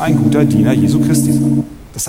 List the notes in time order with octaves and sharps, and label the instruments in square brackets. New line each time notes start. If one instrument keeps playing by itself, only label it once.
[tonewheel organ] C#3 A#3 D4 D#4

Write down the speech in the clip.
ein guter Diener Jesu Christi sein. Das